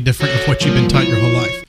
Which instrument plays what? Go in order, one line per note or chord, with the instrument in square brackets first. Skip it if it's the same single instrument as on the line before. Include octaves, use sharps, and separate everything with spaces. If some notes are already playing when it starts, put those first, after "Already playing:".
[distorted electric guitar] F#4 A4 [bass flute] C#5
[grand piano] G2 A#2 [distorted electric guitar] F3
[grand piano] F3 [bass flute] E4 [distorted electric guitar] C#5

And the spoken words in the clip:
different of what you've been taught your whole life.